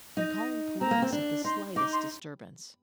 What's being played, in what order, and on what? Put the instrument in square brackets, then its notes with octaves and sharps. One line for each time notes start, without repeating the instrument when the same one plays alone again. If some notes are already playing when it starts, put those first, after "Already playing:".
[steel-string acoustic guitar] D#4 [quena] D#5
[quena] D#5
[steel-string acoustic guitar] C4 [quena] A#5
[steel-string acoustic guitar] A#3
C4
D4
[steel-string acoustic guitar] D#4 [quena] C6
[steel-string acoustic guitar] D#4 [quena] D6
[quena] C6